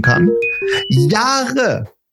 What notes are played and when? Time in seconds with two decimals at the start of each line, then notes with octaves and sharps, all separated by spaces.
0.04 G#6
0.16 F4
0.27 A#4
0.42 D#7
0.62 G4
0.73 F#7
0.97 F4